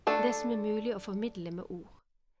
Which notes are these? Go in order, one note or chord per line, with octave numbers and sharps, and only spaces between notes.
A3 D4 A4